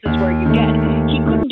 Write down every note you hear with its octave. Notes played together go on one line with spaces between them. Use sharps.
D#2
D#3 A3
D#2
D#3 A3